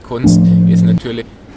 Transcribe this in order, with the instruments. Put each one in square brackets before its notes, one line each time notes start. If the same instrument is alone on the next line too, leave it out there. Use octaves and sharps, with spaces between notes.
[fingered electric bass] A2 F3 A3 D4